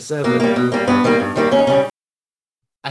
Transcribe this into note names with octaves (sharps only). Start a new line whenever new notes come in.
B2 A#3
G3 A#3
B2
G3 A#3
G2 B3
D#3 G3 A#3
G2
D#3 G3 A#3
D#2 C#4
D#4
C#3 G3 C#4